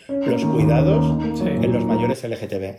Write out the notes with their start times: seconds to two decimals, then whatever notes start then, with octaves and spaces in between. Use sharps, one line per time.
0.09 C#4
0.27 A#3
0.42 D#3
0.59 D#2
0.75 C#4
0.91 A#3
1.08 D#4
1.24 A#3
1.40 F#3
1.57 A#2
1.73 D#4
1.90 A#3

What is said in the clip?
los cuidados Sí. en los mayores LGTB.